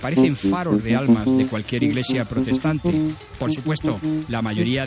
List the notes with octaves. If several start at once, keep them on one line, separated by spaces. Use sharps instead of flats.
C3
G2
G#2
A#2
A#2
C3
D3
C3
C3
C3
D#3
F3
D#3
D#3
D#3
D#3
D#3
F3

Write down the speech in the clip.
parecen faros de almas de cualquier iglesia protestante. Por supuesto, la mayoría